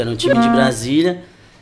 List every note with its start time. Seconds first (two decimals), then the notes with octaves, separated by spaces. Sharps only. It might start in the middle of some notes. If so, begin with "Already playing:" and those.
0.23 F4
0.29 C#5
0.34 A#3